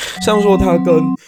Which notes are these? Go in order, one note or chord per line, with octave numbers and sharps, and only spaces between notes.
F#3
F#3
C4
F#3
C4